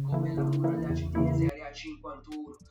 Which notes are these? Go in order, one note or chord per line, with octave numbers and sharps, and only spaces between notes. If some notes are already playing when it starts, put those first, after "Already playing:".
Already playing: C#3
E3 A#3 E4
C#3
E3 A#3 E4
E2
C#3 E3 A#3 E4